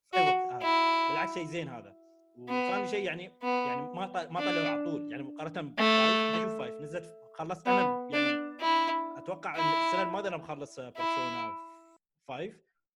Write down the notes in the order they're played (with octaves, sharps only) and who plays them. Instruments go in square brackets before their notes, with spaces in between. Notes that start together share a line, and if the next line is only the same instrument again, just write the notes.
[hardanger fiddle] F#4
E4
B3
B3
D4
A3
B3
D4
E4
E4
E4